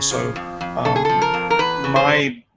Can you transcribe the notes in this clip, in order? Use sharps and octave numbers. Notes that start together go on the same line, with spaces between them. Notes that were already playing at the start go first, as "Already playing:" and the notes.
Already playing: C#3
F3
F2
F2
C#3 A4
G#4
F3 A4
A#4
F2
A#4
E2 B4
C#3
C5